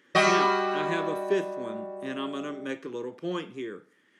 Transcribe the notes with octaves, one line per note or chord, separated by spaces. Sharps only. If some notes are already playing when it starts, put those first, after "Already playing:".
G3 F#4 D#5